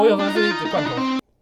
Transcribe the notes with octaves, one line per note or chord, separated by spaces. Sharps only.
D4
D#4
F4
D#4
D#4
D4
D#4
C4